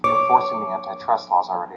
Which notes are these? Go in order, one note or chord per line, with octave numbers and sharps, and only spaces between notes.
C#5 D6